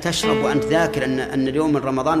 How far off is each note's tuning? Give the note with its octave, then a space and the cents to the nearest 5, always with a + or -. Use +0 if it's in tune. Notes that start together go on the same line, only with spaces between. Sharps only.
A3 -10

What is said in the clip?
تشرب وأنت ذاكر أن أن اليوم من رمضان